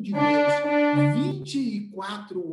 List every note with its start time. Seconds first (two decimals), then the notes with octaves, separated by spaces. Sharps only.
0.16 D4
0.66 D4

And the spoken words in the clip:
de Deus 24